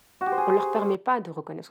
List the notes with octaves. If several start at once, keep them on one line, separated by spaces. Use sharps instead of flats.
F#4
G4
C5
G#4